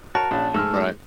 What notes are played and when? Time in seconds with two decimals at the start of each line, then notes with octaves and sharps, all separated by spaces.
0.15 F#4 A#4 C#5 A5
0.31 A#1 C#4 D4
0.54 G#2 G#3 A3 E6 F6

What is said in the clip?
Right.